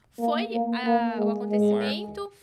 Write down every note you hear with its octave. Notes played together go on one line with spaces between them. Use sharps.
A#3
A#3
A#3
G#3
G#3